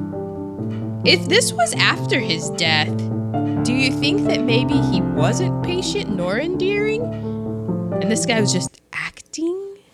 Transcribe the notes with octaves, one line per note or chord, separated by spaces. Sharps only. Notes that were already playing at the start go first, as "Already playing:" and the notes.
Already playing: G2 E3
G3
G2
A2
A2
F3
A3
A3
C3
C3
A3
G3
A2
A2
A2
D3 F5
D2
D3
D3
A3 E5
C3
C2
F3
C3 D5
C3
C2
E3
D2
D3
D2
D2
A2 E5
A3
A2
F3
G3 D5
E3
C3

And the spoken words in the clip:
If this was after his death, do you think that maybe he wasn't patient nor endearing? And this guy was just acting?